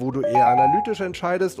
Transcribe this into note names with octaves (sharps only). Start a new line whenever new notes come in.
D5
G#5
F#5
G#5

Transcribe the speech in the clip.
wo du eher analytisch entscheidest?